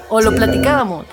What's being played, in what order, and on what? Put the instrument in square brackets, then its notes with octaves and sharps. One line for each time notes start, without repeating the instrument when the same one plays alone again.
[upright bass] C2 F2 [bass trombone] C3 [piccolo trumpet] F#6